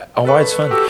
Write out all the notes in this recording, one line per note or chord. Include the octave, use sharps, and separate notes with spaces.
A4 B4 C#6
F#4 G4 A4